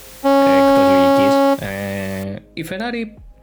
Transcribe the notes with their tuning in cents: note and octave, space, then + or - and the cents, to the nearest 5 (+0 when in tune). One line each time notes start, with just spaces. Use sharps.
C#4 -10